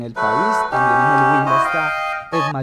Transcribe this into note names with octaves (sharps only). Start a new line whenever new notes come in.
F#3 A3 B4
C#4 D#4 G4
E4 F#4 C5 D#5
D#5 F5 G5
C#5 D#5 G#5 A5